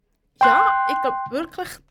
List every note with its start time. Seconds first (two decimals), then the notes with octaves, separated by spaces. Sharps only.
0.41 G5 C6 F#6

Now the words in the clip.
ja, ich glaube wirklich,